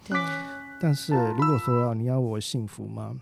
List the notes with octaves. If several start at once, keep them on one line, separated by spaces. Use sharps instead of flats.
C#4 D6 F#6 B6
F4 A#4 A5
B5 E6